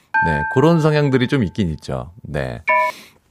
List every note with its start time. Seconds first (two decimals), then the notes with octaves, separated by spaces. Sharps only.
0.14 A5 G6
2.68 D#5 B5 A6 C#7 D7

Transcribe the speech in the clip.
네, 그런 성향들이 좀 있긴 있죠. 네.